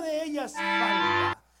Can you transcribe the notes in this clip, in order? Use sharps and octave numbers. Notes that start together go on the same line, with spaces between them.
G3 E4 A5
G2 F4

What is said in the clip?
de ellas falta.